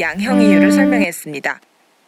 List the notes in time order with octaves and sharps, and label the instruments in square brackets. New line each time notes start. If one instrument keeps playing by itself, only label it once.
[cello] G3 D4